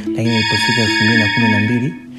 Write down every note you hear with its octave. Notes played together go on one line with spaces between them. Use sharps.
A#5 G#6 A6 C#7 D#7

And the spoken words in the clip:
lakini nilipofika elfu mbili na kumi na mbili